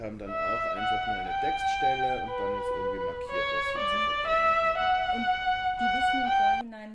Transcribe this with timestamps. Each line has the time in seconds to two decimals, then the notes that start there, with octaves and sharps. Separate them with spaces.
0.29 E5
0.79 F#5
1.28 G5
2.28 B4
3.28 C#5
3.78 D5
4.27 E5
4.78 F#5
5.78 F#5
6.28 G5